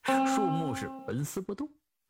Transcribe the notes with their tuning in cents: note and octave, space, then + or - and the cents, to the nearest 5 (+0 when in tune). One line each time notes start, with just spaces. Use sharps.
C4 +30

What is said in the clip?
树木是纹丝不动。